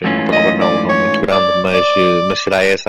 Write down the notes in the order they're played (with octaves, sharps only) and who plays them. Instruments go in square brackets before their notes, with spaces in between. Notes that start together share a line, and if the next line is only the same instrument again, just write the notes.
[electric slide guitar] G#2 E3 A3 C#4 F4
[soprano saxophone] D#5
D5
C#5
D5
D5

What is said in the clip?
uma prova não, não muito grande, mas, mas será essa